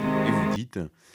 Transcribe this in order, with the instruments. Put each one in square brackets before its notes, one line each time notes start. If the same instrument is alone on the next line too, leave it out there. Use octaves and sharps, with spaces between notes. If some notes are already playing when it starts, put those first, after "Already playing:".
Already playing: [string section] C3 D#3 G#3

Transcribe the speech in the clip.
Et vous dites,